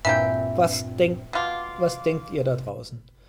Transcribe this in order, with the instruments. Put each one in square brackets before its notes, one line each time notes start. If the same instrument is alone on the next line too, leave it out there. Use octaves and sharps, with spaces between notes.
[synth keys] G2 A#2 C4 [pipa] E3 A#3 G5 [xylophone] E5
[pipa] B2 F4 [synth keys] F5 D6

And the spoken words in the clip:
was denkt, was denkt ihr da draußen?